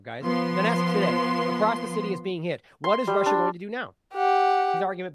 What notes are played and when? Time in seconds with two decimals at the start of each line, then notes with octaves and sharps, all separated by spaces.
0.22 F3 B3 C6
2.84 C6
3.07 G3
3.26 D4
4.14 G4 F#5